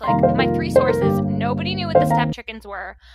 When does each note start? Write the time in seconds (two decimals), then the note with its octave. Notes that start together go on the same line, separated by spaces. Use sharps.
0.04 C6
0.07 F1 F2 D#3 G3 A#3 F5 A#5
0.23 C5 F5
0.38 F4 A#4
0.76 C5
0.89 A#4
1.02 G1 G2 G3 A#3 G4
1.95 D#2 D#3 C4 C5 F5
2.10 F5 A#5